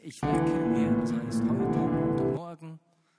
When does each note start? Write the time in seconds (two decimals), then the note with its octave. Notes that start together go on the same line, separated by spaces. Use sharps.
0.23 D3
0.33 E3
0.65 A#2
0.76 A2
0.86 A#2
0.97 A#2
1.28 A2
1.39 A#2
1.50 C3
1.60 D3
1.68 E3
1.77 D3
1.87 D3
1.92 E3
2.03 D3
2.13 C3